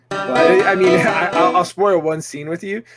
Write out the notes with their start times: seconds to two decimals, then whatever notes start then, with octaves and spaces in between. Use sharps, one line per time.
0.11 G3
0.35 B3 E4
0.59 G3
0.84 B3 E4
1.08 G3
1.33 B3 E4